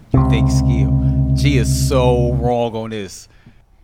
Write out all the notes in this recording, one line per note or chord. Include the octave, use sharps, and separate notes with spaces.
C#2 C3